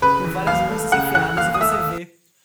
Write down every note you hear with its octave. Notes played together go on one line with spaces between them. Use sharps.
C#3 B4 B5
E3
D#2 F5 F6
A3
C#3 F#5 F#6
E3 F#5 F#6
D#2 F5 F6
D#6
A3 E5 E6
E6